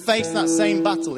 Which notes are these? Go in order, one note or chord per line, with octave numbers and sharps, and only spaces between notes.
E3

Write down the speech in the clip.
face that same battle